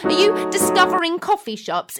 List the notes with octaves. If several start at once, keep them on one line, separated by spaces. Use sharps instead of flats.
F#3 A3 D#4 F#4 C#5
F#3 A3 D#4 F#4 C#5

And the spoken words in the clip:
Are you discovering coffee shops?